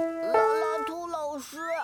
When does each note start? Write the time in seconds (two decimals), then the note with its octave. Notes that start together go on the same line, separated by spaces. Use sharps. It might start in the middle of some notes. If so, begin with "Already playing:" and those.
Already playing: E4
0.34 A4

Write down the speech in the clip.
拉拉兔老师，